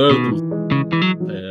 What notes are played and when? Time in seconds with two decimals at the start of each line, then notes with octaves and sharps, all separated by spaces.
0.11 B2 D#3
0.31 E3
0.51 G#3
0.72 C#3
0.93 E3
1.02 F#3
1.20 F#3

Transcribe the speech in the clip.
övdüm. Ee,